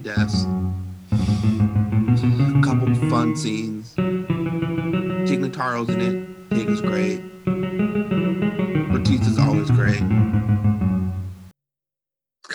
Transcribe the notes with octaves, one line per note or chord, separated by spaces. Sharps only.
G#2
F#2
G#2
F#2
G#2
A2
G#2
G#2
A2
B2
B2
C#3
C#3
B2
B2
D#3
F#3
E3
E3
E3
E3
F#3
F#3
F#3
G#3
G#3
F#3
F#3
F#3
G#3
G#3
F#3
E3
F#3
G#3
F#3
D#3
F#2
G#2
A2
C#3
D#3
B2
G#2
F#2
A2
G#2
G#2
G#2
G#2
F#2